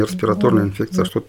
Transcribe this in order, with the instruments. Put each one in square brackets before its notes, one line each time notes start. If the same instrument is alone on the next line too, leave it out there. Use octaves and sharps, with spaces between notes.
[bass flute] F#3
F#3
G#3
F#3
F#3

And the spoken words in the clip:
респираторная инфекция, а что-то